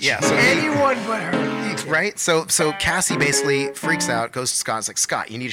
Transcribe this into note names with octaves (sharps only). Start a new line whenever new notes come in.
B1 C3 A3 D#4 G#4 C#5
C#3 A3 C4 D#4
D5 G5
D#3 C4 F4 G4 A4
C#4 G#4 C#5
F2 D4